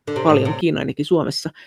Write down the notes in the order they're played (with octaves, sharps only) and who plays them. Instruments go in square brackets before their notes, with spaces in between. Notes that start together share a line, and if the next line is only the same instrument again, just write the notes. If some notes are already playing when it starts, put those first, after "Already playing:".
[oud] D3
C3
A2
C3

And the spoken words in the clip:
paljonkin ainakin Suomessa,